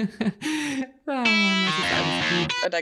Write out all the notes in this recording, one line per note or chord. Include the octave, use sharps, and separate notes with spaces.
E4
D#3
F2
D#2
B4